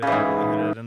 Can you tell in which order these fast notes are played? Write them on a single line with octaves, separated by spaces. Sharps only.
C#3 E3 G#2